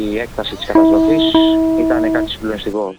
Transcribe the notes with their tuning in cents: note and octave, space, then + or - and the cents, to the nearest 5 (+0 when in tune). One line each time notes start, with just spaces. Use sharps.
E4 -30
E4 -35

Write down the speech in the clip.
η έκταση της καταστροφής ήταν κάτι συγκλονιστικό.